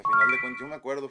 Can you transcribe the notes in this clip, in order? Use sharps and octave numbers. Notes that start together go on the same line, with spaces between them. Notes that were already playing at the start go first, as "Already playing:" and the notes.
C#6
F6
B6
D7